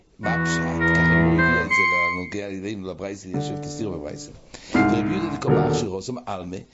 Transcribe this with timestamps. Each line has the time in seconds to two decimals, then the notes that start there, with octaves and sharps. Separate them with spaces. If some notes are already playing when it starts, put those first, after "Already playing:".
0.24 E2 F#4
0.80 A#4
1.38 C5
1.71 C6 C#7
3.34 D3
4.74 C2 G#2 F6 C7
5.47 D#1 B2 D3 A#4